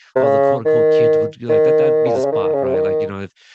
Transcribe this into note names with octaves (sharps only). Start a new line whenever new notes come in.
C3
C#3
D#3
D#3
A#2
C3
C#3
D#3
D#3
C#3
C3
D#3